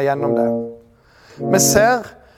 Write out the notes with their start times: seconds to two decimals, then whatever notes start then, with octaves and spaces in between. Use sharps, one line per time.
0.17 A#2
1.38 A#2 C#3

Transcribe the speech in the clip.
gjennom det. Vi ser